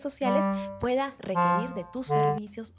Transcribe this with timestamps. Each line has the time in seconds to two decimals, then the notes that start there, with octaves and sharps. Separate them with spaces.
0.23 G3
1.35 F3
2.08 D3